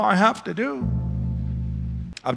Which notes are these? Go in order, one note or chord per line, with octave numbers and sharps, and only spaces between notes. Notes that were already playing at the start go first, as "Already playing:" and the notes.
C#2 B2 F3 A3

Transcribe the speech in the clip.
I have to do. I've